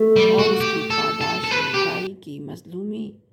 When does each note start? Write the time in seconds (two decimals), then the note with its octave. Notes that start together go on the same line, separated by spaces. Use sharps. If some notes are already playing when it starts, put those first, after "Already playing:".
Already playing: A3
0.16 G3
0.39 F#4
0.61 G4
0.90 A4
1.21 A4
1.44 A4
1.51 B4
1.74 G4